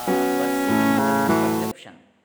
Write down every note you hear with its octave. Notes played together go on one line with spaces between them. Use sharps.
F#3 B3 C#4 F#4
A2 E3 A3
C#3
A2 E3 F#3 A3